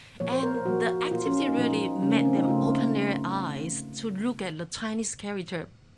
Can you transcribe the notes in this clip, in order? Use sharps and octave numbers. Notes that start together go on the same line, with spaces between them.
A#2 F3 A#3 C#5
C5
A#4
A#4
A#2 F3 A#3 F#4
A#2 F3 A#3 F4
C#4
D#4
A#2 F3 A#3 D#4
C#3 A3 C#4
A#3
C4
D#4
C#3 A3 F4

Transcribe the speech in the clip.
And the activity really made them open their eyes to look at the Chinese character